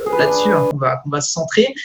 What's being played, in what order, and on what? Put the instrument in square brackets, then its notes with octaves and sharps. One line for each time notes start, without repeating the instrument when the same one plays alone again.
[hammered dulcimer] G#4
B4
D4